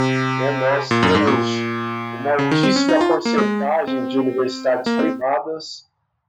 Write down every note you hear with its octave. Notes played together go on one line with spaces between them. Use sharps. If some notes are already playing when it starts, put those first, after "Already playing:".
Already playing: C3
A#2
F#2
G#2
A#2
C#3
D#3
C4
C#4
D#4
F4
A#3
G#3
C4
A#3
C4